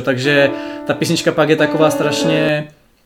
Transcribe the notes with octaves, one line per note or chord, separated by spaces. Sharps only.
E4
D4
E4
D4
C#4
A3
C#4
B3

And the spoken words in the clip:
takže ta písnička pak je taková strašně